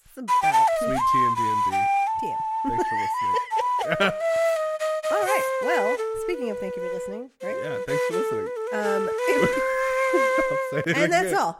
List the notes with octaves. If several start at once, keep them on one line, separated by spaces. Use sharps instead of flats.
B5
G5
A5
E5
D#5
C6
B5
G5
A5
B5
A5
B5
D#5
E5
D#5
D#5
D#5
C5
B4
A4
B4
C5
B4
B4
A4
B4
A4
B4
A4
B4
C5